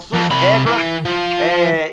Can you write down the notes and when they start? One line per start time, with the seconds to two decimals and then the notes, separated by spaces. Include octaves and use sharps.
0.13 F2
0.31 C3 B5
0.66 E3
1.05 F3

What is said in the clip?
suas regras eh,